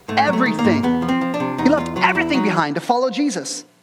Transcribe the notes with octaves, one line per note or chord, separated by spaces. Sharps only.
G#2 A3
F#3
A3
D#3
A#3
G#2
E2 B3
F3
C4
F3
D4
C3
E2 D#4
E2 F4
F#3 F4
E2 E4
F#3 D#4